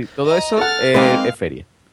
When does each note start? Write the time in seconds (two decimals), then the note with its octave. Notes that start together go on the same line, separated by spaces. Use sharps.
0.25 D#5 A#5
0.58 A4 F#5 F6 A6
0.94 G#3 A#3 C4 D#4 B4 F5